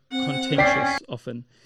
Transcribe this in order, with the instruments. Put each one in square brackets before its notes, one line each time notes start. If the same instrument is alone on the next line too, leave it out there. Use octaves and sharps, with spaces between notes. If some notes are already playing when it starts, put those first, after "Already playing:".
[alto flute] C4 [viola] F#5
[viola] C#4 [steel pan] D5 [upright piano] G5 B6 C7